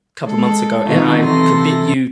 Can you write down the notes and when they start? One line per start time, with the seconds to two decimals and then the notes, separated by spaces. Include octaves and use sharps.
0.24 G#3 A4
0.84 B2 D#3 C4 D#4 F4 F#4
1.23 C3 E3 A4 C6 A#6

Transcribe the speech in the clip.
couple of months ago, and I could bet you